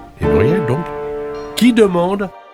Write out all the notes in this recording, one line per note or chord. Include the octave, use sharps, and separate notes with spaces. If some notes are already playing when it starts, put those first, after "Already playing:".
D3 A3 A4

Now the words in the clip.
et Muriel, donc, qui demande